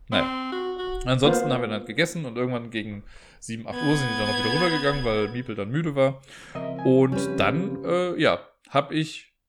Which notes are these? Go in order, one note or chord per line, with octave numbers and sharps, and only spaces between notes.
C4
F#4
F#4
A#3 B3 F4 C5
B3 G#6
C#3 F3 C4 A#4 D#5 E5
G#5
G3 C#4 B4